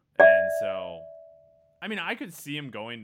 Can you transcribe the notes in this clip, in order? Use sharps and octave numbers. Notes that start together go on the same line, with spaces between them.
D5 E5